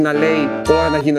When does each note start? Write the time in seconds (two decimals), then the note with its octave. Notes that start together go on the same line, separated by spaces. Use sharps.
0.14 A2 G3
0.66 D#2 D5 A#5 F6